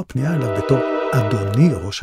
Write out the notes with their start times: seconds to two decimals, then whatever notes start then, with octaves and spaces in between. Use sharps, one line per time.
0.18 D#4 G4 A#4 B4 E5